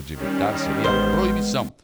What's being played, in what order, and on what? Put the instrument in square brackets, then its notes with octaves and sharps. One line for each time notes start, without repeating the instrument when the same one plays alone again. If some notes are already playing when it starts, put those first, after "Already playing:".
[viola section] D#3 G3 [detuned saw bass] C#4
[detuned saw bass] A1 [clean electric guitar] G#3 B3 [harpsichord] C5